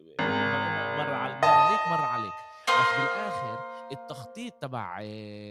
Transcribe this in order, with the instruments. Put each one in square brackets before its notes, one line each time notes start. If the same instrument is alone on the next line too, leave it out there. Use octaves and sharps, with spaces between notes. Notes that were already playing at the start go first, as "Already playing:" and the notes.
[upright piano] G#1
D#5 A5
[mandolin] A#3 C5 C6 D#6